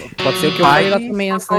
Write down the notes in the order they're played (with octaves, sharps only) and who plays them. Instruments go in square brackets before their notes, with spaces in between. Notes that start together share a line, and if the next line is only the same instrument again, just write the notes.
[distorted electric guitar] A#2 [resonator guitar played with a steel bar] F#3
[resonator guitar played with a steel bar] F3
D#3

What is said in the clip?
É, pode ser E o que eu falei lá também antes, né?